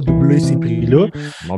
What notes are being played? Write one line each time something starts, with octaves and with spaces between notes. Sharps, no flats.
C2 E3
C3
D2
D3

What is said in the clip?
doubler ces prix-là. On